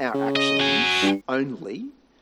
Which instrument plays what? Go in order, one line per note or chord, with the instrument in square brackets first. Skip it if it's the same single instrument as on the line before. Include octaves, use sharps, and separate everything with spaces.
[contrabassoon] C#3
[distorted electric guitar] D#5
F#4 G#5
[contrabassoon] G2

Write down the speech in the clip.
our actions only,